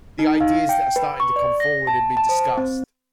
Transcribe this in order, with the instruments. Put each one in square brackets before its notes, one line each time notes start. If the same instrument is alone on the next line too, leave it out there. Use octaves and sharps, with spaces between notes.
[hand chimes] D#4
F5
G5
B4
C#6
D5
A#6
A5
A5
C5
C4